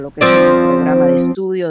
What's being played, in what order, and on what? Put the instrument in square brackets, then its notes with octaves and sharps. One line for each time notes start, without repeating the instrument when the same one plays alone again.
[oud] F3 C4 D5